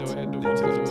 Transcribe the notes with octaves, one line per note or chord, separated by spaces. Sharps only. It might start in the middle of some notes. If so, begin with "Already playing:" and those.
Already playing: C#2 C#4
G#3
C#3
C#4 A#4
C#2 G#4